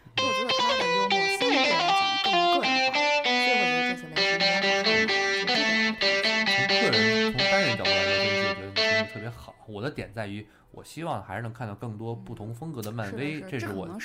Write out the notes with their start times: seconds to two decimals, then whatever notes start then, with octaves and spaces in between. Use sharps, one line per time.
0.19 C5
0.51 C5
0.59 B4
0.69 C5
0.81 B4
1.12 G4
1.42 B4
1.55 C4
1.64 D4
1.71 E4
1.80 F4
1.88 G4
2.26 G4
2.33 F4
2.65 C4
2.96 D4
3.26 B3
4.18 G3
4.41 G3
4.64 G3
4.86 A3
5.09 G3
5.49 B3
5.56 A3
6.02 G3
6.25 A3
6.47 G3
6.70 G3
6.94 A3
7.40 G3
7.86 G3
8.77 A3